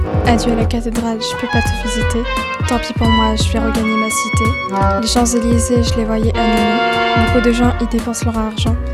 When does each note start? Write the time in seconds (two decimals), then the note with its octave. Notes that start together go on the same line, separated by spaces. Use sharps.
0.01 E2 G#2 D#3
1.20 B4
1.49 G#5
1.83 B4
2.24 C5
2.63 D#4
3.02 B5
3.56 C#4
3.83 C#6
4.69 G3
5.30 C5
6.34 A#3 F4 F#4 F5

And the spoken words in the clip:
Adieu à la cathédrale, je peux pas te visiter. Tant pis pour moi, je vais regagner ma cité. Les Champs-Élysées, je les voyais animés. Beaucoup de gens y dépensent leur argent.